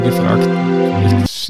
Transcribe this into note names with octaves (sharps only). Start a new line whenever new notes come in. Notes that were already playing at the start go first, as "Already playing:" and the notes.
Already playing: F3 C4 G4 B4 F5
G2 F3 B3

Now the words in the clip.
gefragt, vielleicht